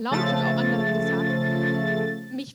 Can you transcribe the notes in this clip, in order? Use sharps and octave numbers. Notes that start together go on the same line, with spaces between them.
C#3 F3 A3 A6